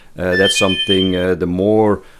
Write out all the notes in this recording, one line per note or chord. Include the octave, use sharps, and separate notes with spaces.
A6
G7
D#7
G7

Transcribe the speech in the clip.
uh, that's something uh, the more